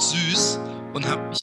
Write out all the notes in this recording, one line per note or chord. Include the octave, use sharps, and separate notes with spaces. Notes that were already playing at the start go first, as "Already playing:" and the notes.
Already playing: A#2 F3 G#3 C#4 A#5
A#2 F3 G#3 C#4
A#2 F3 G#3 C#4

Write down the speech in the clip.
süß und habt mich